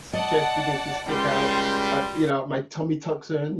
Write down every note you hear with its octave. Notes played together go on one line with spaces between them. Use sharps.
D5 D#5 F#5 A5
C#2 G3 G5 C6 G6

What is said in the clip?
chest begins to stick out. Uh, you know, my tummy tucks in.